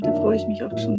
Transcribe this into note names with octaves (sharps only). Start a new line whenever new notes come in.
F#2 D#3 F#3 A#3 D4 E5
A2 F#3 A#3 E5